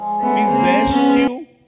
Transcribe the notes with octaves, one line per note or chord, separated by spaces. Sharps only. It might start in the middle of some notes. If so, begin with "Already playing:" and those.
Already playing: F3 G#3
C#3 A3 B3
C#3 A#3 C4
F3
B3 C#4
G#3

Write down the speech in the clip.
Fizeste-o,